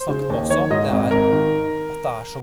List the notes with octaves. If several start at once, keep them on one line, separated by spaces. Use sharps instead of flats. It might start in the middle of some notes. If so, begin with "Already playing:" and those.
Already playing: C5
C#3
D#2
D#3 C#5
G#2 D#5
G#1
G#1 A#4
D#3